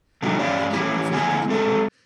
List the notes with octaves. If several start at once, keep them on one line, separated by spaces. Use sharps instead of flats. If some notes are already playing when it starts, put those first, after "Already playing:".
B2 D3 F3 G3 D#4 F#4
G2 C#4 D5 F5
E3 C#4 E4 G4
D3 B3 E4 G#5
G#3 C4 A4